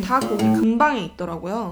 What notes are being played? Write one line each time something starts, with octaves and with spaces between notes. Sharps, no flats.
A#2
A2